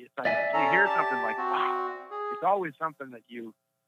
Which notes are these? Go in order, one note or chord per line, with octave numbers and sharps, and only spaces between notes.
D5 E5 G#5
C#4 A4 A#5
G4 A5
C4 F#4
G#4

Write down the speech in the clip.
It's like if you hear something like wow, it's always something that you